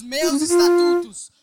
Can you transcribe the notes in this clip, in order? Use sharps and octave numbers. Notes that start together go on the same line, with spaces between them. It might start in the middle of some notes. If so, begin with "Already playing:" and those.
F4
C#4
D#4
F4